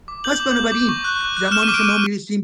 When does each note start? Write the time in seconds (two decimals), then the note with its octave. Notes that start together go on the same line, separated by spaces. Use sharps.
0.08 D6
0.24 G6 F#7
0.40 D6
0.56 G6
0.72 D6
0.89 C#6
1.04 F#6
1.21 F#6
1.37 F#6
1.51 F6 E7
1.63 D#7
1.69 D6
1.74 D7
1.84 F6 D#7